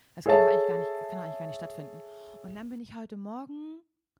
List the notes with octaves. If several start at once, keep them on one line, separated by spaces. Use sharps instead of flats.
G#4 A4 C#5 E5 A5